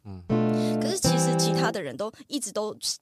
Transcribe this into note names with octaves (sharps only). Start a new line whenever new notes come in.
B2 A3 D4 F4
E3 G3 C4